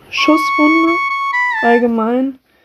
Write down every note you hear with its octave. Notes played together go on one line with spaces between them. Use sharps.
C#6
C#6
C#6
B5
A5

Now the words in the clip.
Schusswunde. Allgemein